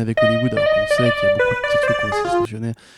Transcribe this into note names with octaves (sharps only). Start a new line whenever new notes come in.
D#5
D5
D#5
D5
D#5
D5
B4
D5
C5
D5
D5
G#4
F4